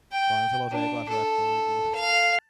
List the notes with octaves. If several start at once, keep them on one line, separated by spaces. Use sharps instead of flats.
G5
D4
A4
F5